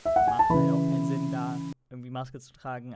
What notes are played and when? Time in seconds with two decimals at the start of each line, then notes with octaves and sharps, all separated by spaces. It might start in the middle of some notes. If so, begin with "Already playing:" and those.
0.06 E5
0.16 F#5
0.28 G#5
0.39 A5
0.50 C#3 E3 B4 B5